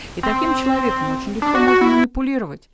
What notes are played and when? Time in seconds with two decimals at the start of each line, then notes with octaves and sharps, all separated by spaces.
0.23 C4
1.42 D4
1.55 F#4
1.68 F#4
1.81 E4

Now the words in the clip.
И таким человеком очень легко можно манипулировать.